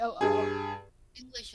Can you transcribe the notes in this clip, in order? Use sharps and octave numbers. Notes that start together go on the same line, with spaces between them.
G2 G#4